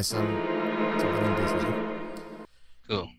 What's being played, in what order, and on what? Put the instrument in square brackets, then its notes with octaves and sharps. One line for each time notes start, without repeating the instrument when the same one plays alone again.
[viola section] E3 F3 G#3 A3 D#4 F4